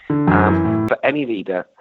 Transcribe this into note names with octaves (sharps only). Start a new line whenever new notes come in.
D3
F#2
E3
A2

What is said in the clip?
um, for any leader